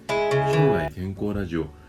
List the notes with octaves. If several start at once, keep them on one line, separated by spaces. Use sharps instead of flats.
G#3 E4
C#3
E3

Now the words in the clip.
生涯健康ラジオ